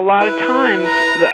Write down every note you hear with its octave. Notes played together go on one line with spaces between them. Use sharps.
E4 B4
A#5